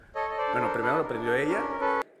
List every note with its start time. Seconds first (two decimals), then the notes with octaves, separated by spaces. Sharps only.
0.15 A4 C#5 D#5
0.30 D#5
0.38 C5 D5
0.49 D4
0.59 A#4 C5
0.81 A4 B4
1.04 A#4
1.14 D4
1.25 A4
1.48 C#4 A#4
1.70 A#4
1.80 C#4 A4 B4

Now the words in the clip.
Bueno, primero lo prendió ella